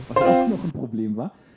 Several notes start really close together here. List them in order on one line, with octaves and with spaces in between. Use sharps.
C5 F4 C4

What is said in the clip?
ja. Was auch noch ein Problem war.